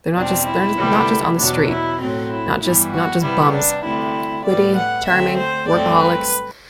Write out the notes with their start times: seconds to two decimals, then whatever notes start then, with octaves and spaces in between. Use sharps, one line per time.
0.14 E2 B2 G3 C4 D4
0.45 E4
0.76 D2 C3 G3 B3
1.37 E2 B2 F#3 D4
1.68 E4
1.98 A2 F#3 C4
2.30 E4
2.60 G2 E3 G3 B3 E4
2.92 F#4
3.21 C3 G3 B3 E4
3.52 D4
3.83 D2 C3 G3 E4
4.45 A2 G3 B3 D5
4.75 F#5
5.06 D2 D3 A3 C4 E5
5.37 C5
5.68 G2 F#3 A3 C4 D5
5.98 B4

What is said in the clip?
They're not just they're not just on the street, not just not just bums. Witty, charming, workaholics,